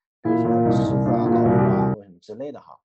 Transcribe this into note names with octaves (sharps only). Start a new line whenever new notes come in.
A#2 E4
A#2
C2 D#4
C2
A#2 D4
A#2
F#4
C2
F#4
G4
C2